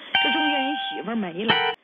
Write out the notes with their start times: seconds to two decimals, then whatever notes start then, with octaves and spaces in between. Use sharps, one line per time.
0.15 G5 A#5
1.50 A4 A#4 F#5 G5 B5